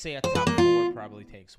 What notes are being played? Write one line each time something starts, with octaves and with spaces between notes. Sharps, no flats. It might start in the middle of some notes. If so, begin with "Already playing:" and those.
C5
B4
A#3
F4